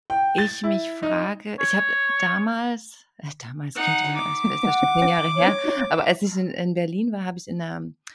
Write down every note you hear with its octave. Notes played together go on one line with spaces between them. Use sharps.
G5
A6
E4
D#4
C#5
D#4 F#5
D6
F#5
C#5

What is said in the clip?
ich mich frage ich habe damals äh, damals klingt immer, als ist das schon 10 Jahre her, aber als ich in in Berlin war, habe ich in der